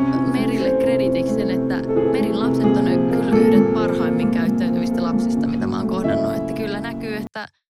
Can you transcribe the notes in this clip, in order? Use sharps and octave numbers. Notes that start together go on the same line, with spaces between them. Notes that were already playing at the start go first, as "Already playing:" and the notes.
Already playing: C3 C#4 C#5
E3
A3
C3 C4 C5
C3
E3
A3
C3
C3
A4
E3 G#4
A3
C3
A#2 G#4
F3
A#3
A#2 A4
A#2
F3
A#3
A#2
A#2
F3
A#3
A#2
C#3
F#3
A3
C#3 E4 E5